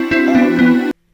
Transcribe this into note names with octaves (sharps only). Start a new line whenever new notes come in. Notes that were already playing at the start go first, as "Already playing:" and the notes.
Already playing: C4 D4 E4 F#4
C4 E4
B3 D4
B3